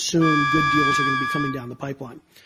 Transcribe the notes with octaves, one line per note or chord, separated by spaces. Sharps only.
D6 G#6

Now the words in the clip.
soon, good deals are going to be coming down the pipeline.